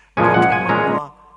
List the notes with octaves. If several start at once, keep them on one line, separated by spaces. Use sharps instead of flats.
A#2 F3 G#3 C#4 G#5
F#5
G#5
A#2 G#3 C#4 A#5